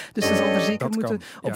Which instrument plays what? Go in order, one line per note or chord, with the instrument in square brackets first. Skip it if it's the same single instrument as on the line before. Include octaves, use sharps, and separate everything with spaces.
[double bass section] G2 [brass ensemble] C#4 D4 [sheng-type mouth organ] G4 A4 C#5 [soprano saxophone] D#5